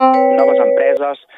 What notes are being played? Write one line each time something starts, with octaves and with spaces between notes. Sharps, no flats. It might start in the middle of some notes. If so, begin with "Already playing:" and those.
Already playing: C4
B4 C#5
B4 C#5